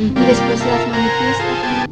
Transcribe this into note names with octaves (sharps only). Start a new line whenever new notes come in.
G3 A#3 F4 G4 D5
F4 A4 A#4 E5
A#4 C5 F#5 G#5 A#5
F4 G#4 A4 C5
B3 G4 G#5 A5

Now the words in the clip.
y después las manifiesta.